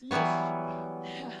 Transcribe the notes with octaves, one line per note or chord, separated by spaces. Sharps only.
E3 F#3 G3 B3 C#5